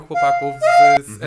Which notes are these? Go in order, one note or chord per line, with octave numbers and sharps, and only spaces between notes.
F5
D#5
F5